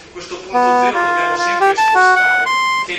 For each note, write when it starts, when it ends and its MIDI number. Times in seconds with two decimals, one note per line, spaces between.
0.53 0.89 59
0.94 1.36 65
1.38 1.59 65
1.61 1.71 67
1.78 1.94 81
1.95 2.15 66
2.16 2.44 78
2.46 2.82 84